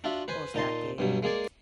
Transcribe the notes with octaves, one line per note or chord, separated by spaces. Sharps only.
D4 F4 F#4 E5
B4 C5 G#5
A#2 D#4 A5 C6
G2 B2 F#3
G#3 A#3 G#4 D5